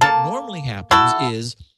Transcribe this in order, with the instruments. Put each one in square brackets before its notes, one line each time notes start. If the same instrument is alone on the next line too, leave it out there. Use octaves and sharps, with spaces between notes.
[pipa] A#3 A4 A5
E4 F#4 A4